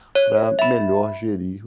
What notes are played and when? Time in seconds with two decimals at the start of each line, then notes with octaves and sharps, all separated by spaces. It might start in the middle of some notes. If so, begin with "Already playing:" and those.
0.15 C#5
0.59 E5 B5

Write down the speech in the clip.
para melhor gerir